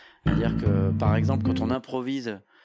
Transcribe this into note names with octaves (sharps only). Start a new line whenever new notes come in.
A1 G2 D#3
G2 D#3 A3
G2 D#3 A3
F#2 F#3 C4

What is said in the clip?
C'est-à-dire que, par exemple, quand on improvise